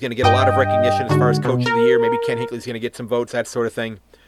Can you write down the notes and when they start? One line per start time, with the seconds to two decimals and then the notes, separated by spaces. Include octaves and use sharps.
0.23 G2 D#5 G5
1.09 G#2 D3 F#4
1.45 B2
1.66 A#4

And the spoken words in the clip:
going to get a lot of recognition as far as coach of the year, maybe Ken Hinkley's going to get some votes, that sort of thing.